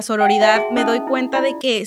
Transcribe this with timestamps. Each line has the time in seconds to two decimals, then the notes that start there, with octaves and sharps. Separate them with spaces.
0.21 F#5 G5
0.41 F#4 E5 A5
0.55 G#4 C6
0.76 C#4 D#4 E4 D#5 A5 D#6
1.07 E4
1.34 E4 F4 D5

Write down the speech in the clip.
sororidad. Me doy cuenta de que